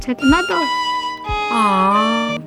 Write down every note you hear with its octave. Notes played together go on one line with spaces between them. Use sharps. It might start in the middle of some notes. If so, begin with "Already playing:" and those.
F6
B5
G#4
D5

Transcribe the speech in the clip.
said another Aww.